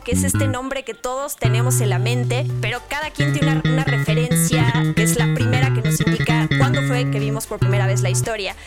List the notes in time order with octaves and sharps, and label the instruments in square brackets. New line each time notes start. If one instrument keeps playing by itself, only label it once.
[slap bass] F#2
G#2
B2
C#3
D#3
D#3
C#3
D#3
E3
D#3
B2
C#3
D#3
E3
D#3
A2
C#3
B2
D#3
D#3
E3
C#3
D#3
C#3
B2
C#3
B2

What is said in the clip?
Que es este nombre que todos tenemos en la mente, pero cada quien tiene una, una referencia que es la primera que nos indica cuándo fue que vimos por primera vez la historia.